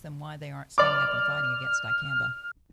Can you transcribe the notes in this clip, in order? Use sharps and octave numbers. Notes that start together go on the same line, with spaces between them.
D5 D6 F6